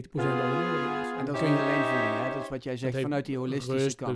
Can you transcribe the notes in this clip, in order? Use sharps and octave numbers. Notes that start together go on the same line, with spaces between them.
B3 F4 G#4
C#4 D#4 G4 C5 C#5 E5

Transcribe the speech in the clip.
al in orde is. En, dat is niet je- alleen voeding, hè? dat is wat jij zegt vanuit die holistische rust, kant.